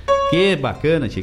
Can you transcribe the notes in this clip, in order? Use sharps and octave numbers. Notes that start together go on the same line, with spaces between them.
C#5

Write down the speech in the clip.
Que bacana, tia.